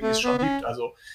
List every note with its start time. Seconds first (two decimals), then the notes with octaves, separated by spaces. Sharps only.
0.02 A3
0.24 B3
0.38 B3
0.43 C#4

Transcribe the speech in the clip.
die es schon gibt. Also,